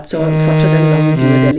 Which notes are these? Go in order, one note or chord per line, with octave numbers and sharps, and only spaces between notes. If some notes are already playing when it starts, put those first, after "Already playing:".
D#3
C3